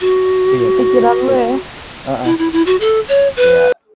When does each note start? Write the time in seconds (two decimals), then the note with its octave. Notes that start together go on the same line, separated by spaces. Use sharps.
0.01 F#4
2.25 E4
2.39 E4
2.53 E4
2.66 F#4
2.80 A4
3.09 C#5
3.37 B4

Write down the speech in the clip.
Iya. Pikiran lu cuy. ya. Heeh. Kayak